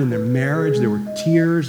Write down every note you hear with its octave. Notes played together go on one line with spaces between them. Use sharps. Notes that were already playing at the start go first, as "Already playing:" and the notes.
B4
G#4
G#3
D#5